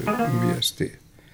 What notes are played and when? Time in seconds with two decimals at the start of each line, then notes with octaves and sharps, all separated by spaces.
0.07 G#3
0.13 B3
0.19 A#3
0.25 F3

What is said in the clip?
no IST.